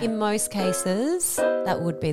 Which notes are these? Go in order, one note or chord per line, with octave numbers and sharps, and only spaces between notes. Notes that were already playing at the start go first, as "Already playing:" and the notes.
Already playing: G#3 B3 D#4
C4 F4 A4 C#5
B3 E4 G4 C5 D#5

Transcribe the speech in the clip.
in most cases that would be